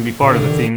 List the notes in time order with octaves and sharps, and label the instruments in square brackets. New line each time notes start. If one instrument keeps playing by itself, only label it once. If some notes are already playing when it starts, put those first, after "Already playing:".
[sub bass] A#2 [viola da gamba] D3
[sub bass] C3
D#3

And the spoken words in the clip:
to be part of the theme